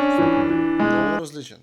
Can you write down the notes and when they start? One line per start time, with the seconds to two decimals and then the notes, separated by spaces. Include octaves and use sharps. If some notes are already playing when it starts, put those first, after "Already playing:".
Already playing: C#4 D4
0.18 E3
0.49 E3
0.79 G#3